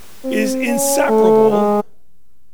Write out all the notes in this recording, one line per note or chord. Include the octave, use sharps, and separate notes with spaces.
C4
C#4
A3
G#3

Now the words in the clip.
is inseparable